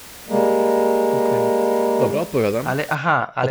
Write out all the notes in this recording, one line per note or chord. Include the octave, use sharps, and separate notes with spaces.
G3 G#3 A#3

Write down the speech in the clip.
Okej. Dobra, odpowiadam. Ale aha, ale...